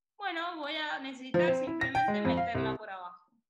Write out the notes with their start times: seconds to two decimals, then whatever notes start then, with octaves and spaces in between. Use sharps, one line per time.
1.34 F3
1.47 C4
1.67 E4
1.81 A#6
1.95 G5
2.08 G#3
2.25 F2
2.37 F5
2.55 C2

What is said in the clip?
bueno, voy a necesitar simplemente meterla por abajo.